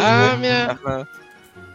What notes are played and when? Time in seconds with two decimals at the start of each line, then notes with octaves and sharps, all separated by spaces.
0.05 A#2
0.27 B2
0.49 C3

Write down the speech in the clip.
Ah, mira. Ajá.